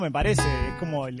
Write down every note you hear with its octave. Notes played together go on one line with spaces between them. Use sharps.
C2
B3 G#4
C#3